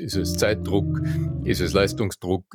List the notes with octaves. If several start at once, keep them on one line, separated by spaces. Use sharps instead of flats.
F2 D3 F3 D4
F2 D3 F3
D4
F2 C3 D#3 D#4
F2 C3 D#3 E4
D2 C3 F3 C#4
D4
D2 C3 F3 D4
D#4